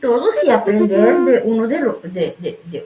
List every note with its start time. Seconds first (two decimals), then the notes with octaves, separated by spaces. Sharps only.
0.36 D5
0.51 B4
0.65 G4
0.79 F4
0.93 F4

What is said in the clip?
todos y aprender de uno de, de,